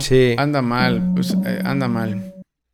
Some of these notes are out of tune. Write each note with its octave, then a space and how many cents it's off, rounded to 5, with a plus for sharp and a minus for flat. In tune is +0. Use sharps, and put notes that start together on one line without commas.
F#3 -35
F#3 +30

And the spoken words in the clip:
Sí. Anda mal, pues eh, anda mal.